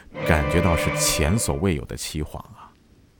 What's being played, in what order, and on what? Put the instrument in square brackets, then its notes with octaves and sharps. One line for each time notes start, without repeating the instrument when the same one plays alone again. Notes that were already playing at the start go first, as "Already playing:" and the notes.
[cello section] D3 D#3 B4 C5 D5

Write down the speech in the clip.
感觉到是前所未有的凄惶啊。